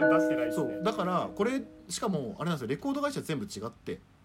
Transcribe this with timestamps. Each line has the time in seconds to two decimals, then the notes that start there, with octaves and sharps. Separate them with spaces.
0.01 D#4 B4 D#5 F#6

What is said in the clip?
してないですね。そう。だからこれしかもあれなんですよ。レコード会社全部違って